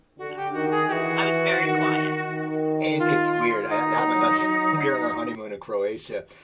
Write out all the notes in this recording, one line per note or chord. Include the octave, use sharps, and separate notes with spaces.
D3 F#4
G4
D#3 F#4
G#4
E3 F#4 G4
D#3
D#3
F4
D#3 D#4
F#3
F#3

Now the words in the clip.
No, I was very quiet. And it's weird. It happened to us. We were on our honeymoon in Croatia,